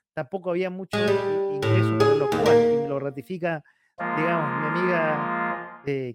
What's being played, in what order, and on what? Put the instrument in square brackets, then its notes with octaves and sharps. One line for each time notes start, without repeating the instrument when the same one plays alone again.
[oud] G#3
G3
A2
G#4
D#2
A#3
[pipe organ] F3 G#3 A#3 F4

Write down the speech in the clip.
tampoco había muchos ingresos para los cubanos y me lo ratifica, digamos, mi amiga que